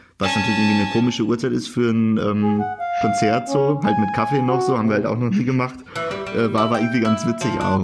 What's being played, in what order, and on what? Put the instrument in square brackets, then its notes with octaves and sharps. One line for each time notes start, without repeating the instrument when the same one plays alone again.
[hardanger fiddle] C#4 A5
[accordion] G#4
F#5
F5
C#4
G#5
F#4
C3
[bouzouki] E3
G3
G3
E4
G5
E4
F3
D4